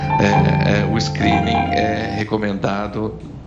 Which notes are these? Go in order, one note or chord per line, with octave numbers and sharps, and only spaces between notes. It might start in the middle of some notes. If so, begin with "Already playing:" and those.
Already playing: F2 D3 G3 G5
A5
F2 D3 G3 G5
F2 D#3 G3 F5
G5
F5
G5
F5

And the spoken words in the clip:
é, é, o screening é recomendado